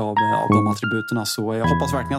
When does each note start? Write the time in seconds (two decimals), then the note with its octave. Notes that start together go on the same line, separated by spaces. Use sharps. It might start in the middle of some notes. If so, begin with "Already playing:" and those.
0.17 A#5 G#6
0.50 G#2 C#6
0.84 F6
1.64 E2 B5 G#6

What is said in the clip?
av, eh, av de attributerna. Så jag hoppas verkligen